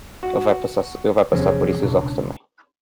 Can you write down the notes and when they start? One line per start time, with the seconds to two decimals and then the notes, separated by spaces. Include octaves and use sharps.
0.23 F#4
1.33 E2 C3 F3 G#3 C4 C#4
1.83 C#2 B2 D4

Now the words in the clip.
ele vai passar, ele vai passar por isso e os Ox também.